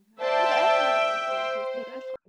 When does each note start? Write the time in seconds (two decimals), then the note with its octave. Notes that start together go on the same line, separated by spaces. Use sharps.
0.21 C5 D5 E5 G5 A5
1.28 C5